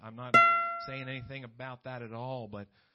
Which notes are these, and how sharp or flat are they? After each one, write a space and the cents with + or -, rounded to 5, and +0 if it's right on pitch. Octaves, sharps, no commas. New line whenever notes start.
F5 -40